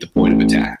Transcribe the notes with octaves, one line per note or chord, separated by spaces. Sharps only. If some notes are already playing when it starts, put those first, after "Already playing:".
A1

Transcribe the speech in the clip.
the point of attack